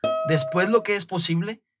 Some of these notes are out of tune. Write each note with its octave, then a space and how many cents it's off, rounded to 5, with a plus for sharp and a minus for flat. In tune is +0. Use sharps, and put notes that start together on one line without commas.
D#5 +45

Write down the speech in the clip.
después lo que es posible,